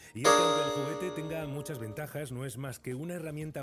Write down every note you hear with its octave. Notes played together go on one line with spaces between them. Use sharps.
D4 G#4 A#4 C#5 F5